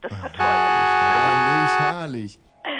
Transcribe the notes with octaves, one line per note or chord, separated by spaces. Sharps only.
F#4 G#4 F#5 G#5 A5 F#6